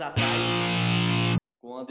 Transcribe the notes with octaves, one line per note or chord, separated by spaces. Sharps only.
A#2 F3